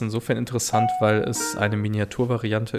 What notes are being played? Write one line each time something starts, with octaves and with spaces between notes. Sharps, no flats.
F#5
D#4 A#4